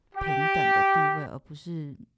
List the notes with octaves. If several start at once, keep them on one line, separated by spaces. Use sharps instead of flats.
G4